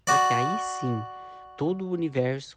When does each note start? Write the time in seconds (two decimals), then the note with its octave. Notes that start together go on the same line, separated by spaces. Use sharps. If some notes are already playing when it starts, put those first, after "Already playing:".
0.07 F#4 D5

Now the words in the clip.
para que aí sim todo o universo